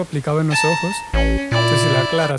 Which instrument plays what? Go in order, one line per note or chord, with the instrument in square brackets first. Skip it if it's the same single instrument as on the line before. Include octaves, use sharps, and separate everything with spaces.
[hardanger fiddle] A5 A#5
[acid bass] A1 [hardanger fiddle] C#4
[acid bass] A#2 [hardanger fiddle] E4 D5